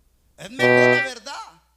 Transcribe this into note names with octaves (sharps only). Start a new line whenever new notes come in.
B2 G4